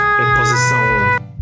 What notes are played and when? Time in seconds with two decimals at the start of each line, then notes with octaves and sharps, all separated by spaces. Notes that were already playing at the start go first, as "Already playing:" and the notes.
Already playing: G#4
0.53 B4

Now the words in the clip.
é posição 1.